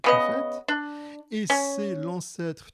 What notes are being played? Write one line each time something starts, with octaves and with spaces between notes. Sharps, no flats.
C#3 B3 D#5
D4
C#4